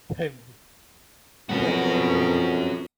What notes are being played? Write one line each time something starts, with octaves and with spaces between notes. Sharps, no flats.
F2 B2 C#4 F#4 A#4